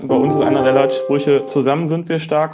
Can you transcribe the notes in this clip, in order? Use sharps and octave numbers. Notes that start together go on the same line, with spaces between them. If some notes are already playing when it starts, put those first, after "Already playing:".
C4 F4
D#4 G4
D#4 G4
G4 C5